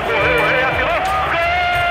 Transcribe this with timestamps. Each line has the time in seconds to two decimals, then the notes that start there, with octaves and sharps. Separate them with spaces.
0.10 D#3 B4 D5